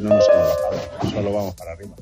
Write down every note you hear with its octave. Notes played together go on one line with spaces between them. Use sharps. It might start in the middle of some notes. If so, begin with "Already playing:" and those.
D#5
C5
D5